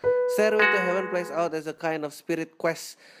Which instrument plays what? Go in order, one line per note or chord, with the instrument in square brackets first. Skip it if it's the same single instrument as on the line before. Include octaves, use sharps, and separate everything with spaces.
[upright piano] B4
[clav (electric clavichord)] G#3 F#4